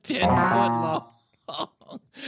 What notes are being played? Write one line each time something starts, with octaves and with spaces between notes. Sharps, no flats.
F2
B2
F3
F#3
A#2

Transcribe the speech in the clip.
10 foot long